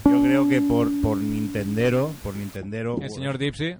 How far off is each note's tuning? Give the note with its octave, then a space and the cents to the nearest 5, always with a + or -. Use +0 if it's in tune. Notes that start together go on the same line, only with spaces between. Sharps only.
D4 -45